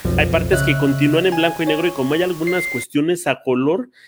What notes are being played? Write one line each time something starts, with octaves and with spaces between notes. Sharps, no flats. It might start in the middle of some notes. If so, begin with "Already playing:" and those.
B1 F2 F3
C#3 C#5 D#5 E5 F#6
G#5
C#5
C7